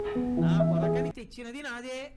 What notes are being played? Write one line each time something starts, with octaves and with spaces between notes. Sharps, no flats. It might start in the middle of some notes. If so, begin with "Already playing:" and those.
Already playing: G#4
B3
E3
E5
G#4